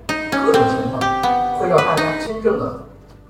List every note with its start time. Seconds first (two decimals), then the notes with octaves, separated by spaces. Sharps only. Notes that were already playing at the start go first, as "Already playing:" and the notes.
0.09 D#4
0.32 C#4
0.54 C4
1.01 G4
1.23 B3
1.78 B4
1.97 D#4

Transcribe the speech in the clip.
各种情况，会让大家真正的